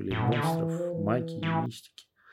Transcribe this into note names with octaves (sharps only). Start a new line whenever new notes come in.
A2
B2
D3
E3
F3
E3
E3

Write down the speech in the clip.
или монстров, магии и мистики.